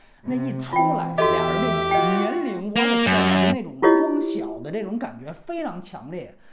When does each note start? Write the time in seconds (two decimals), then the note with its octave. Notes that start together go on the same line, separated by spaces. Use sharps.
0.24 C3
0.73 E3 C4 F4 G5
1.18 E2 F#4 G4 A4 D#5 E5
1.91 F4 F#4 D#5 G5
2.76 A#3
3.06 F#2
3.82 E4 F4 G4 C#5 D#5